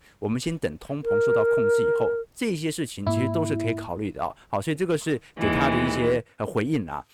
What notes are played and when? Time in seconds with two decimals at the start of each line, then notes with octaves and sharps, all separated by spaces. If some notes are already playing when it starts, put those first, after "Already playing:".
1.04 A#4
3.07 G#2 A#3 E4
5.37 D#2 E3 G#3